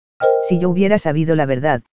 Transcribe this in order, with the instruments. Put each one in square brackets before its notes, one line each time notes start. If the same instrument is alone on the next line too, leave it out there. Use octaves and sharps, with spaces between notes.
[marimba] A#4 C5 D#5 G5 F6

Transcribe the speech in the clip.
Si yo hubiera sabido la verdad,